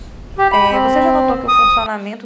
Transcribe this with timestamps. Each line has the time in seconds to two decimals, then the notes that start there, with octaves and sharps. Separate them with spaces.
0.38 G4
0.52 B5
0.71 C4
1.48 D#6